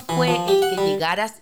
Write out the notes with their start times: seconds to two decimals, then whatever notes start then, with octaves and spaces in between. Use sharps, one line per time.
0.09 E3
0.28 F3
0.48 G4
0.62 F#5
0.78 G3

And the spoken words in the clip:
fue el que llegaras